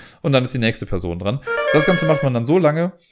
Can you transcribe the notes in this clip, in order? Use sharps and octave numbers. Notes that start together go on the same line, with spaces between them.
A#4
D5
C#5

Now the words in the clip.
und dann ist die nächste Person dran. Das Ganze macht man dann so lange,